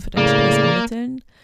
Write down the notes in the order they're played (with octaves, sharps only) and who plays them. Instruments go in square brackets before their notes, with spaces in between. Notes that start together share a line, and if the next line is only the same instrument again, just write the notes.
[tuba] A2 [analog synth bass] C#3 [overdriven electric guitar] A#3 [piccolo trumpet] D5